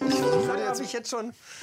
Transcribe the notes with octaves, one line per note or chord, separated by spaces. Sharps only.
C4
G4
B4
G4